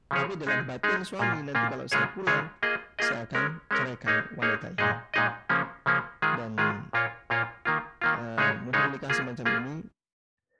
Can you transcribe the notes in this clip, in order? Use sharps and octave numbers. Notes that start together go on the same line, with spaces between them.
C#3 F3 C#4 G#4 C#5
G#3 D#4 G#4
G#3 D#4 G#4
A#2 A#3 F4
A#2 A#3 F4
C#3 G#3 F4 G#4 C#5
C#3 G#3 F4 G#4 C#5
A#3 F4 G#4 D#5
A#3 F4 G#4 D#5
G#3 C#4 A#4
G#3 C#4 A#4
A#3 D#4 G#4 C#5
A#3 D#4 G#4 C#5
A#2 G#3 D#4 G#4 D#5
A#2 G#3 D#4 G#4 D#5
C#3 F3 A#3 C#4
C#3 F3 A#3 C#4
D#3 G#3 F4 G#4
D#3 G#3 F4 G#4
A#2 A#3 F4 C#5
A#2 A#3 F4 C#5
D#3 A#3 F4
D#3 A#3 F4
C#3 G#3 D#4 G#4 C#5
C#3 G#3 D#4 G#4 C#5
A#3 F4 G#4
A#3 F4 G#4